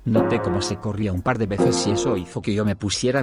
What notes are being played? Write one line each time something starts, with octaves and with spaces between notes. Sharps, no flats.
G#2 F3 C#4
F2 F3 A#3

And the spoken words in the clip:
Noté cómo se corría un par de veces y eso hizo que yo me pusiera